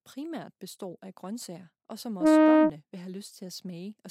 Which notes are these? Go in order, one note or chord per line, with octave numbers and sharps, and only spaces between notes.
D#4